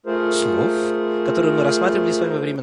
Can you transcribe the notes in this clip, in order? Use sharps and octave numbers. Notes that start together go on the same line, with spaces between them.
A3 F4 G#4 A#4 C5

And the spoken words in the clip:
слов, которые мы рассматривали с вами во время